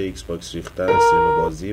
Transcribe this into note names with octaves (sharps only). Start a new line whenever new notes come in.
A#4